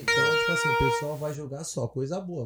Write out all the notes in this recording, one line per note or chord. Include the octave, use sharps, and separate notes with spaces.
A#4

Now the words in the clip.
Então, Uhum. tipo assim, o pessoal vai jogar só coisa boa.